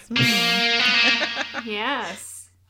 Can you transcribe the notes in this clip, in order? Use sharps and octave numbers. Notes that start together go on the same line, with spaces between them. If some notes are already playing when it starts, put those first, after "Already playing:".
A#3
B3
A#3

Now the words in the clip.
Hmm. yes.